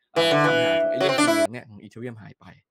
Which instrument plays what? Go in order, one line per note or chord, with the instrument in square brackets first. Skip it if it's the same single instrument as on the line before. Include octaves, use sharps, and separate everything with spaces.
[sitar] E3
D3
E3
F#3
C4
D4
E4